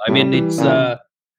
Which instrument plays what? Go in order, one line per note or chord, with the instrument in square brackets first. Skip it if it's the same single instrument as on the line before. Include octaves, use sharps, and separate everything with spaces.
[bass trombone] A2 [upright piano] G3
[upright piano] E3
[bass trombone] A#2 [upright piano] C#3